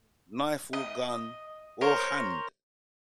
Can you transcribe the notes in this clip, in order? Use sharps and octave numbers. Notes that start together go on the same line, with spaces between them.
D#5
A#4 C5 C#5